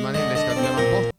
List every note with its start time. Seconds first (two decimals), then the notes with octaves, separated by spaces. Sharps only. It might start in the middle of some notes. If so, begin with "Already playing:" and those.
Already playing: G#3
0.14 D3 D#5
0.35 D3 D#5
0.50 D5
0.56 C4
0.64 C5
0.78 A#2 A#4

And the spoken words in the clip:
man heller ska glömma bort